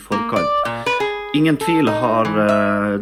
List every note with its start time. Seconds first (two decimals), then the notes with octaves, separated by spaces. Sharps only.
0.12 A#3
0.36 D5
0.65 A#2
0.86 B4
1.00 G#4
1.61 A4
1.87 D#4
2.25 E3
2.49 E5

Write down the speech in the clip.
forkant. Ingen tvil har uh,